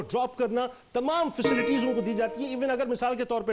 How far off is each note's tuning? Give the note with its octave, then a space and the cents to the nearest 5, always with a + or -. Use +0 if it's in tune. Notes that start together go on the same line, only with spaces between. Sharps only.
D#4 -5 A#4 -5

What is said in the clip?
ڈراپ کرنا، تمام فیسلٹیز ان کو دی جاتی ہیں۔ ایون اگر مثال کے طور پہ